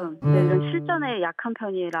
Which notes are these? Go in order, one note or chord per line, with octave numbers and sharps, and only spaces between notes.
D3